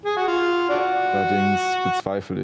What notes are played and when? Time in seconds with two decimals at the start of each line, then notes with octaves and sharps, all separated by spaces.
0.05 G#4
0.17 F#4
0.28 F4
0.69 D4 F#4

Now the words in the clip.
Allerdings bezweifle